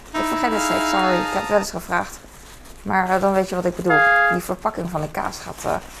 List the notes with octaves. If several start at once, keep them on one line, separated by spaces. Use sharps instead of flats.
D#4 E4 E5
G#4 F5
A5 A#5 D#6
G#4 F5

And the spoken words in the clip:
Ik vergeet het steeds, sorry. Ik heb het wel eens gevraagd. Maar eh, dan weet je wat ik bedoel. Die verpakking van de kaas gaat eh,